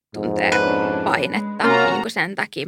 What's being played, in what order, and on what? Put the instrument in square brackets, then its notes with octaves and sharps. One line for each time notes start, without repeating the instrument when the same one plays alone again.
[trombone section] F2 G#2
[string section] A#3 C#4 D4 [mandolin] B4
[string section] G#3
[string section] C3 F#4 A#5 [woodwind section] A#3 F4 [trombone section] C#4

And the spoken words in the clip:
tuntee painetta niin kuin sen takia.